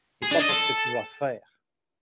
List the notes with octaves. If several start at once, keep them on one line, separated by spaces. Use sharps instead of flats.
G#4
D4
D#5
A4